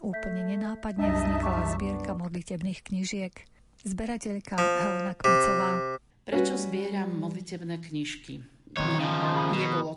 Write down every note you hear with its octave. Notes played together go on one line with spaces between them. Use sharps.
A3 E5 G6 B6
C2 F#2 G3 D4 D#4 D#5 E5 A5
C3 C#6 D6
B3 D4
F3
C3
G3 C#4 F#4 B4
B1 D#3 C4 C#5
C#3 F3
D#3 A5 C6
G#4 B5 D#6
B2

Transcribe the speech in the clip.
úplne nenápadne vznikla zbierka modlitebných knižiek. Zberateľka Helena Kmecová. Prečo zbieram modlitebné knižky? No, Nebolo